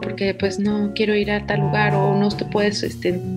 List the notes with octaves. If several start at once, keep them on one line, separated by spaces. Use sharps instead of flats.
D3